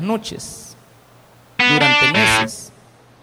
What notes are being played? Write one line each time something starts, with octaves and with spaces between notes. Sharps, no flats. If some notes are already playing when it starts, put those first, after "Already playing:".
B3
D4
A2